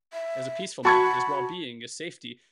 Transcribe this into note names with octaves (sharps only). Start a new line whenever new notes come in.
E5
F#4 A5 B5 C#6 G#6